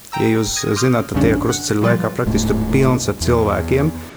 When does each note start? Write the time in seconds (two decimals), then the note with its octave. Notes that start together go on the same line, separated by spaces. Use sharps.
0.12 G5 A#5 E6
0.56 D#6 G#6 A#6
0.76 C6 D6 D#6 F6 G6
1.14 A1 E2 G2 C#3 C#4 D4
1.50 F#5
1.81 A#2 F3 G3 F4 B4 A6
2.26 D1 G#2 A3
3.21 E2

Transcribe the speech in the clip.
Ja jūs zināt, tad tajā krustaceļa laikā praktiski tur pilns ar cilvēkiem.